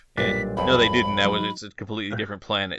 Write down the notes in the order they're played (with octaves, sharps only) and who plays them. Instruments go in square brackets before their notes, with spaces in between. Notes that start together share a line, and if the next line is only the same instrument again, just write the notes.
[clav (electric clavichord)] B1 D4 [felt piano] A#2 F#3 G3 [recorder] B6
[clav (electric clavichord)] B1 F2 [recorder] B5
[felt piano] F#3 D#4